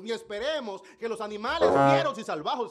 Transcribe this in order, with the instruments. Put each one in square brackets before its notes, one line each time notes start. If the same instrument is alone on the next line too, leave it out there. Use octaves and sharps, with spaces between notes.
[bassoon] F2
F#2
C#3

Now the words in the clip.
ni esperemos que los animales fieros y salvajes,